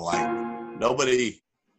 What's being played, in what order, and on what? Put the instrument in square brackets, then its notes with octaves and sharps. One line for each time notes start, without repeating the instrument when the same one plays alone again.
[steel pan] A#3 F4 G#5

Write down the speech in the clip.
Like nobody